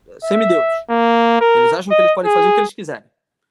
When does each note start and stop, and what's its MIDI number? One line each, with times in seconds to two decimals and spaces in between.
0.24 0.79 76
0.90 1.40 58
1.41 1.74 70
1.91 2.13 75
2.25 2.65 68